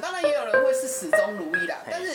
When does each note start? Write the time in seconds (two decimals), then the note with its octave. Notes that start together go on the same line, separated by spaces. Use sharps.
0.24 D5
0.54 C5
1.13 D#5
1.54 G#6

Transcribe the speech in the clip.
当然，也有人会是始终如一啦，但是。